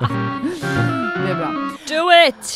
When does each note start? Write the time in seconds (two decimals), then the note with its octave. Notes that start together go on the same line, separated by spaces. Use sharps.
0.10 A#2 G3 C#4
0.62 C#3 F3 G4
0.76 F4
0.89 E4
1.03 F4
1.15 C#3 F3 F#4
1.32 E4
1.42 D#4
1.56 C#4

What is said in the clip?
Det är bra. Do it!